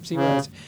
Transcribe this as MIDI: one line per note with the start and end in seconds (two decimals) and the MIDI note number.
0.15 0.39 49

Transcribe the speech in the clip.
See where it's.